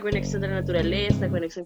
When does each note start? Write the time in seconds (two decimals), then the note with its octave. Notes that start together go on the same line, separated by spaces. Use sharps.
0.12 F#1
0.79 C2 G#3
1.09 G2 C3 E3 G#3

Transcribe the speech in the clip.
conexión de la naturaleza, conexión